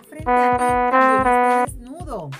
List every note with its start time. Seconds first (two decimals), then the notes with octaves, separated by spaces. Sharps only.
0.27 B3
0.59 B3
0.92 C4
1.25 B3